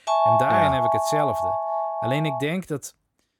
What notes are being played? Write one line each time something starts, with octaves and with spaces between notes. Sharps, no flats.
E5 G#5 A5 C#6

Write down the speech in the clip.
En daarin Ja. heb ik hetzelfde. Alleen ik denk dat